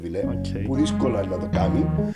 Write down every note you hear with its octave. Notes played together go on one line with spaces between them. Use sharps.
F#1 C#4
G#3
D#2 D#3 F3
G#3